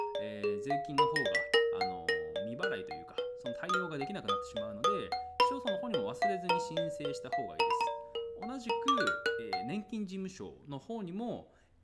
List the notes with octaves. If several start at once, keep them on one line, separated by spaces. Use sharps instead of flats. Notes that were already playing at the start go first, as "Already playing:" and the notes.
Already playing: G#4 A#5
D5
G#4
F5
A#4 B5
A#6
D5
B6
A#4 A#6
F#5
A#4 A#6
D5
A#4 F#6
F#5
B4
D5
D#6
B4 F6
F#5
B4 D#6
D5
B4 D#6
F#5
B4 B5
D5
B4
F5
B4 A#5
D5
B4
F5
A#4 A#5
B5
A#5
D5
A#4
F#5
A#4 A#5
D6
D5 F#6
F6
A#4 F#6
F#5